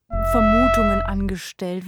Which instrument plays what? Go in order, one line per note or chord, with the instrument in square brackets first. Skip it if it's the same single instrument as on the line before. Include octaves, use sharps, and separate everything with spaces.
[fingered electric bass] F1 [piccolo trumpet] E5